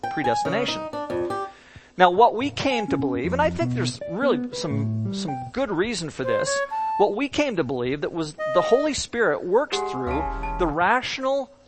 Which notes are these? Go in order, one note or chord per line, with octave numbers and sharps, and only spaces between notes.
G5
G#5
C#3
D#4
D4
F2
G4
G#5
C#4
F2
B2
D5
B3
B4
A2
G3
G5
C5
C#5
A5
D#5
G#3 G4 G#4 F#5
C#2 E3 C#4 F5 A5
E1
A5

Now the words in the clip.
predestination. Now, what we came to believe, and I think there's really some, some good reason for this, what we came to believe that was the Holy Spirit works through the rational